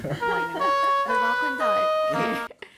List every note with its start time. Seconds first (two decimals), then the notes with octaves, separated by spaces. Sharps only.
0.21 A#4
0.60 C#5
1.09 B4
1.60 D#5
2.14 A#3